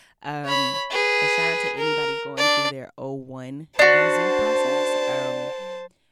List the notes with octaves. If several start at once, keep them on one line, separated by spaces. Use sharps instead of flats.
C#5 B5
G#4 B4
A#4
D4 D5
D4 F#4 C5 A5